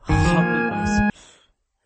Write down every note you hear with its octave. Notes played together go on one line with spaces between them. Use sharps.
D#3 G#5
F3
A#3
G#3 G#5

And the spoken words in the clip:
humble myself.